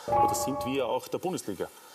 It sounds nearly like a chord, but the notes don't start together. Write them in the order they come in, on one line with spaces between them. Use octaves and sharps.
D5 G#5 C#6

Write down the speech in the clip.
oder sind wir auch der Bundesliga